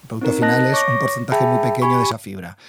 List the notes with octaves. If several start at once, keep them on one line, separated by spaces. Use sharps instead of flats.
C4 D#4 A#4
D#5 A5 F#6 A#6
C#5 C#6 D6 A#6
G#4 E5 G5 A5 B5
G4 G#5 B5 C#6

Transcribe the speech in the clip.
Producto final es un porcentaje muy pequeño de esa fibra.